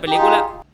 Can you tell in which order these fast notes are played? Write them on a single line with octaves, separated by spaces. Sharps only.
G4 D#4 G#4 F4